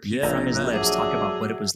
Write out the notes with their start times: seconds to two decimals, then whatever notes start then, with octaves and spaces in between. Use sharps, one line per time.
0.23 A#1 D#5 A#5 E6
0.72 F#3 G#4 A4 D5 E5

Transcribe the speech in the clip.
Pete Yeah, from his amen. lips talk about what it was